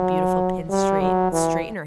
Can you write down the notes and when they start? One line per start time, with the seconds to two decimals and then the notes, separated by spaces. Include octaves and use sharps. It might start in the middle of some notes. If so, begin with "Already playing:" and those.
Already playing: F#3
0.69 G3
1.01 F#3
1.32 E3